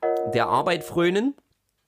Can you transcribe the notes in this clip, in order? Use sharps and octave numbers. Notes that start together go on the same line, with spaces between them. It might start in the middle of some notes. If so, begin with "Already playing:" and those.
F4 A#4 C#5 D#5 F#5